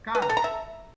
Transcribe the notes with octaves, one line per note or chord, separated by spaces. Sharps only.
B4
A#5
A4
A#5
E5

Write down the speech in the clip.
cara,